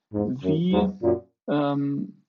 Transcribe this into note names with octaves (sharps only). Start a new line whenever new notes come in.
E2 G#2
F#2
E2 G#2
F#2 A#2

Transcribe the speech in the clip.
wie ähm,